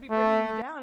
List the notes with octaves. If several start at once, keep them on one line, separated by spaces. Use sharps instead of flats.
A3